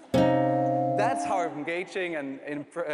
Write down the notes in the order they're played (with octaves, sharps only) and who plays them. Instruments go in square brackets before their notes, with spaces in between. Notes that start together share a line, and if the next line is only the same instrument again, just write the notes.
[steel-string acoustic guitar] C3 [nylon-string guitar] C#4 D#4 [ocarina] F5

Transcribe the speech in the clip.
That's how engaging and uh,